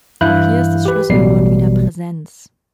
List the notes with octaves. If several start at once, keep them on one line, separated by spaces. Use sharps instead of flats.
G2 E3 E4 F5 F#6 G6
G4 B4
A1 B2 F#3 G3 C7